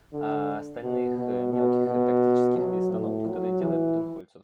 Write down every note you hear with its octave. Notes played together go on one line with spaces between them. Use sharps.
D3
B2
B2
B2
B2
F#3
A2
F#3
E3